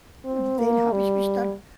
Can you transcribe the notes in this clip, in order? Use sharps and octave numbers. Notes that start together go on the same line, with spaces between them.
C4
A#3
G3